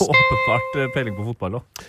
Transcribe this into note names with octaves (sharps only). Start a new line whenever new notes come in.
C5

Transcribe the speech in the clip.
åpenbart peiling på fotball òg.